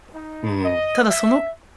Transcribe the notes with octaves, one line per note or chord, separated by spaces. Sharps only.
D#4
D#5
E5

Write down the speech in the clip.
うん。うん。ただその